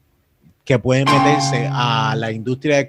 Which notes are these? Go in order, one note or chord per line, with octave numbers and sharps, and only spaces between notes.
C#3 G5 C6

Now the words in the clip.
que puede meterse a la industria de